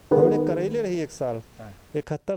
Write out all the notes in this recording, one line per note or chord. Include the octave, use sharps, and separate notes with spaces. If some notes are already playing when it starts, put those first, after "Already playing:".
D#3 G#3 B3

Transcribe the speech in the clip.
हमने करैले रही एक साल। हाँ। इकहत्तर